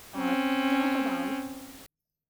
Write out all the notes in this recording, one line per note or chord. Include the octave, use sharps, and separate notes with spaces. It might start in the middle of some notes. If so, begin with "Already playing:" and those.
C4 C#4